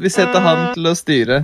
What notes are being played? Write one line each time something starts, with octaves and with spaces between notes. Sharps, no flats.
B3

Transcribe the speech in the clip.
Vi setter han til å styre.